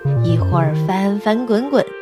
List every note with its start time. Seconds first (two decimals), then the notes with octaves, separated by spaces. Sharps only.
0.05 C#3
0.16 A#2
0.29 A#2
0.40 F#2
0.53 C#3
0.69 D#3